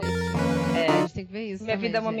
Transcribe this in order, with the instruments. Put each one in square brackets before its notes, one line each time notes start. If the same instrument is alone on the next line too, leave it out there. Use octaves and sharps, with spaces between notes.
[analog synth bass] F2 [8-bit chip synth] A#4 A6
[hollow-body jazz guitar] D#2 [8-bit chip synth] A#3 C#4 B4
[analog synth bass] D3 [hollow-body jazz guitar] D#4 F4 [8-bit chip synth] F#4 A4 D5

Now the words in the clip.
direitinho. É. A gente tem que ver isso Minha também, vida é uma gente.